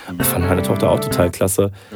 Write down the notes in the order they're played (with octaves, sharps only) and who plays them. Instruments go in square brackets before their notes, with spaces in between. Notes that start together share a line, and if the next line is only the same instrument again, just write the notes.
[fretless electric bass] C3 [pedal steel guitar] A3 F#4 A4 [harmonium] B3 C4
[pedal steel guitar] C#4 D#4 F#4 [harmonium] A4 E5
[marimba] G3 D5 [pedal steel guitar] A3 D4 E4
[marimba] C#3
[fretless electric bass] C3 [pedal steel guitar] G#3 C4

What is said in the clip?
Das fand meine Tochter auch total klasse.